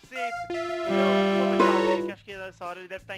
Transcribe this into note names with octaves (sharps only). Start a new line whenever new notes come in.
F5
F4 E5
G3
E4 F4 A4 B4 C#5 A#5